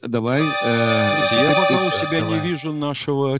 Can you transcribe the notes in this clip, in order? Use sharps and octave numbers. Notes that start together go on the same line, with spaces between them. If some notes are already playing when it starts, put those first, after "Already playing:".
D5 G5 D#6 A6